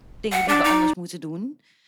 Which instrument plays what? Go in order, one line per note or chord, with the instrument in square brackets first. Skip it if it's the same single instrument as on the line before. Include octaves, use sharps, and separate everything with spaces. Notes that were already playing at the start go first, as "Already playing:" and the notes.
[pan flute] F#5
[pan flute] D4 [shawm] D5
[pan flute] D#4